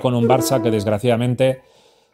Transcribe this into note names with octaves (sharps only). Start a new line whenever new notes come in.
A#4
F#4
E4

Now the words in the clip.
con un Barça que desgraciadamente